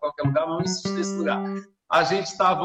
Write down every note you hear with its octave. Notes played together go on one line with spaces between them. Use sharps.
C#3
E3
F#3
G3